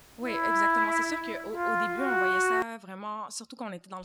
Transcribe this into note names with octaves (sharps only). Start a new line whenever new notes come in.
E4
F4
F#4